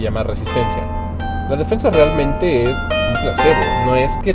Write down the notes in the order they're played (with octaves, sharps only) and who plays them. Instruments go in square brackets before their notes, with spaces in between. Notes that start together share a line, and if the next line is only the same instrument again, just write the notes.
[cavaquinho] A4 C5 D#5 A5
G5
F4 A4 D#5
F5
D#5
F5
G4 C5 D#5 A5
A#5
A5